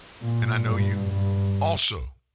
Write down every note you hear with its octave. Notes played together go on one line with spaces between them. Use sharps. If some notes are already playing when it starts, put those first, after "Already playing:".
A#2
G2
G2